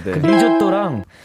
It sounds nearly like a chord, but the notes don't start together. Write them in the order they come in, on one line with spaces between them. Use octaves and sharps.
E4 C5 G#5 G5